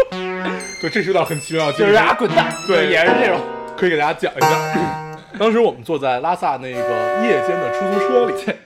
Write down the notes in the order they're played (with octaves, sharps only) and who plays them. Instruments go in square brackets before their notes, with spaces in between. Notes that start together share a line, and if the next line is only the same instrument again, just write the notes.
[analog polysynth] F#3
C7
E7
D#5
D#3 E3 A#3 E4
E6
[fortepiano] C3 A#3 D#4 F#4 B4 A#5
[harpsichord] D#3
[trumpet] F#4 [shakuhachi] D5
[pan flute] G4